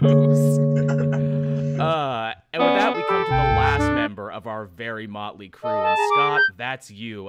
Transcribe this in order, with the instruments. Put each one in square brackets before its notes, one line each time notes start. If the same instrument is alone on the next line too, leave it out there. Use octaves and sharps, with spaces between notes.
[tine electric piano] D3 A#3 G#4 C#5
[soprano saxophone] B3 [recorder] C#4 [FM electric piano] D5 D#6
[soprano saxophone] A4
[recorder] G4 [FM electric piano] B5 E6
[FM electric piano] A1 C3 [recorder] G5
[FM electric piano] D2 G#2
[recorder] D4
[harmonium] A4 D#5
[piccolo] A5
[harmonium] G#4 A#5
[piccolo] D6
G6